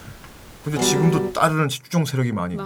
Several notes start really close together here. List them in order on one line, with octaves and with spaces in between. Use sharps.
E2 F#3 G3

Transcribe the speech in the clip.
근데 지금도 따르는 추종 세력이 많이 있고.